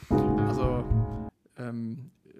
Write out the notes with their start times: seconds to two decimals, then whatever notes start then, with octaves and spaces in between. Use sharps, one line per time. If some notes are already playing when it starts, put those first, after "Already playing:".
0.10 F#2 C#3 G#3 D#4 F#4
0.28 A2
0.37 G#2
0.63 B2
0.90 A2